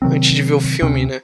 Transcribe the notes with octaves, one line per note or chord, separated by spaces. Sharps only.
C3 D#3 F#3 C4
D2 C3 C4 C#4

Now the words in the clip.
antes de ver o filme, né?